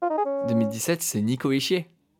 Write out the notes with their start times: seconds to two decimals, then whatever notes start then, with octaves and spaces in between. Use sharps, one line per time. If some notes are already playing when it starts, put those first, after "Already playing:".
0.02 F4
0.10 D#4
0.18 G#4
0.25 C#4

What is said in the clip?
2017, c'est Nico Ischier.